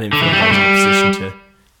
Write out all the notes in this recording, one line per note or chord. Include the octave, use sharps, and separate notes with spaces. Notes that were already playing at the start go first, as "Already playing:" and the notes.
D3
E3
G3
A3
G3